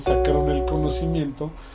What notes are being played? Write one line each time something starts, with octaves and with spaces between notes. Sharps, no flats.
B1 F#4 C#5 F#5